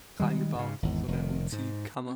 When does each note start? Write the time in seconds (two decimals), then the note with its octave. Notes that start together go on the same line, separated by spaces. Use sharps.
0.20 D#3 G3 G#3
0.55 G#2 C#3
0.83 G#1 E2
1.08 F1 D#3
1.52 G#2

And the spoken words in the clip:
reingebaut, so eine Umziehkammer.